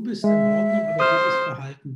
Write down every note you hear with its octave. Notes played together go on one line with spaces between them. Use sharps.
G#3 E5
C5 D#6 F6